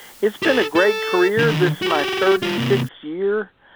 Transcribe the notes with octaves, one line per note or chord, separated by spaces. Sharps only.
G4 A4
A4
D3 D#3
F#4 G4
G3 F4
C3 A#3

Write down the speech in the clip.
it's been a great career. This is my 36th year